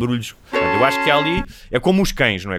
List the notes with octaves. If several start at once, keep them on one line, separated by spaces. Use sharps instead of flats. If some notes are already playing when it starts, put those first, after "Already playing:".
C#4 F#4 A4 C#5 A5 C6